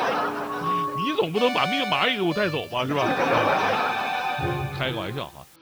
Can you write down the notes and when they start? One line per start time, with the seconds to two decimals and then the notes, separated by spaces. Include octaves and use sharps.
0.07 D4 G#4
0.48 C#6
1.35 D5 F#5
2.30 D5
2.94 D5 F#5 G5 A5 D#6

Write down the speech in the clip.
你总不能把密码也给我带走吧，是吧？开个玩笑哈。